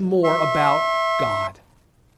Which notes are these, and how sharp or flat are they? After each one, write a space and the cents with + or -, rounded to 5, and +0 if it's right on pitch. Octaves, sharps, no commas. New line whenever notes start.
E5 -5 C6 +40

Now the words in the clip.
more about God.